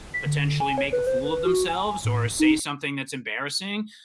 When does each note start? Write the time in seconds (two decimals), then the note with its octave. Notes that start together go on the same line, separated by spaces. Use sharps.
0.14 B6
0.26 D3
0.60 G#5
0.78 C#5
0.92 B4
1.07 C5
1.24 B4
1.45 F#4
1.69 G#5
2.04 A2
2.40 D#4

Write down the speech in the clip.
potentially make a fool of themselves or say something that's embarrassing.